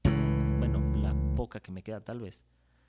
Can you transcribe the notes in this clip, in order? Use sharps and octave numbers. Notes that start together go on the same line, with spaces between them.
C#2 A2 E3